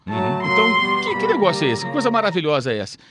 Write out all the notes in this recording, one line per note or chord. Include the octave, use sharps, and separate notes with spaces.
A2 F#3 A3 A5
A#2 F#3 A#3 C6
B2 G3 B3
B2 G3 A#3 B5
D#3 G3 A#3 A#5
C#3 F3 A#3